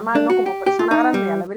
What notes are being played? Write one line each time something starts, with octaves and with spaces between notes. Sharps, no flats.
D4
F#4
G4
G4
F4
D#4
G3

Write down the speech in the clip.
mal, ¿no? Como persona grande, al haber